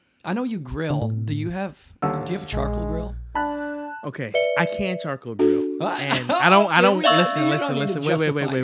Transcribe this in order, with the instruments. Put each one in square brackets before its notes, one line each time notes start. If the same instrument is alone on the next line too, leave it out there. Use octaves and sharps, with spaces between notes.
[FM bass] D3
A2
[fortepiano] D#2 D3 E6
[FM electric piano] A#1 [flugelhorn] G#3
[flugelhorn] D4 [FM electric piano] A5 F#6 [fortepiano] B5
[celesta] B4 D5 E5 C#7 G7
[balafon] D4 F#4 A4
[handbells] D5 E5 F5 C#6 E6